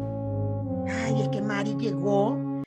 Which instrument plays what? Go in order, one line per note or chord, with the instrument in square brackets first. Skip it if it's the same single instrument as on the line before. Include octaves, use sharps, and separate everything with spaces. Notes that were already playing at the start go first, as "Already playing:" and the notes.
Already playing: [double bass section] A1 A2 [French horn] C#4
[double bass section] G#1 G#2
[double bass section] F#2 F#3 [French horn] C4
[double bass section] C#3 C#4
C#3 C#4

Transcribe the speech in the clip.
Ay, es que Mari llegó,